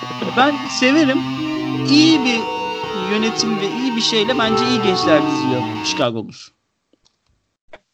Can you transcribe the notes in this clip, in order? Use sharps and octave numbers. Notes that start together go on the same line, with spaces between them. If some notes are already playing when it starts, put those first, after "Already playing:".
Already playing: B2
F#2
G2
A2
B2
C3 A3
C4
C4
D#4
F#4
A4
G4
F#3 A4
G3 B4
F#3
B4
B4
A4
D#3 A4
G4
F#4
G4
G4
C3 A4
A4
G4
B2
A4
B2
F#4
A2 D#4
G2
A2
F#2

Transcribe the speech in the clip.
ben severim. İyi bir yönetim ve iyi bir şeyle bence iyi gençler diziyor Chicago Bulls.